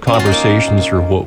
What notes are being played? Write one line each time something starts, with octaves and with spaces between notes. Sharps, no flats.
C#4
F#4
F4
D#4
A#3